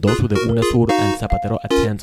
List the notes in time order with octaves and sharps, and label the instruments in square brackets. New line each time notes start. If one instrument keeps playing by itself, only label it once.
[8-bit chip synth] F4 G#4 [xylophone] F#6
[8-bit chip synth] F#4 A#4
[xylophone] A#4
[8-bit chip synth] F4 G#4
[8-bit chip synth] D#4 F#4 [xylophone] F5
[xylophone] F5
[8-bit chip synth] C#4 F4 [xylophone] A#4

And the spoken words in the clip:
those with the UNASUR and Zapatero attempts